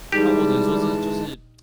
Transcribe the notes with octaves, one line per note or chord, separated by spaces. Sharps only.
E3 G3 G#3 D#4 G4 G#4 A5